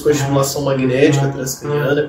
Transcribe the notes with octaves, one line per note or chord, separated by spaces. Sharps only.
C3
C#3
C3
C#3
D3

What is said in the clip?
com a estimulação magnética transcraniana,